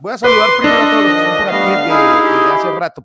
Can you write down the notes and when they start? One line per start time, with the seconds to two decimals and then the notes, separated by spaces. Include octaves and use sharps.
0.24 B4 C6 D6
0.64 D4 A4 D#5
1.05 D#3 F3
1.51 G3 A3 B3 F5
1.89 D#4 E4 G#4
2.23 G4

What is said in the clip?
Voy a saludar primero a todos los que están por aquí desde, desde hace rato.